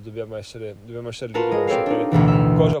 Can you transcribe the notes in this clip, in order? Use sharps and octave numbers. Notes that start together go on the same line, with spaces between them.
F4 F#4 A#4 B4 A5
G#3 D#5 D#6
C4 G4 A4 C#5 F5
D4 D#4
A1 D2 B2 E3
E5 F6